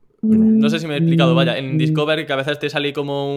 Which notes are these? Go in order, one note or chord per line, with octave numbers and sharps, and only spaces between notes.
A3
E3
D#3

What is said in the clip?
no sé si me he explicado, vaya, en Discover que a veces te sale como